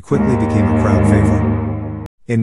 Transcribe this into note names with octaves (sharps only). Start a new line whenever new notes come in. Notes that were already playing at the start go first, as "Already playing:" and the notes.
D#2 G#2